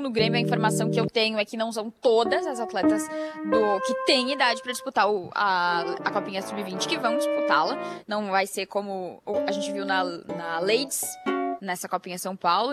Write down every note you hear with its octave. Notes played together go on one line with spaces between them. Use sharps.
D#3 G3
F#4
D#4
C5
F3 A3 G4
F#2 D3 F3 G3 D4 D#4
A1 D#2 A2
D3 D#3 F#3 G3 A3
D#4 D5
A1 F4 D#5
C#4 D4 D5
E3 D4 E4
F#5
C#4 F#4 F5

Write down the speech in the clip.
No Grêmio, a informação que eu tenho é que não são todas as atletas do que têm idade para disputar o, a, a Copinha Sub-20 que vão disputá-la. Não vai ser como a gente viu na, na Ladies nessa Copinha São Paulo.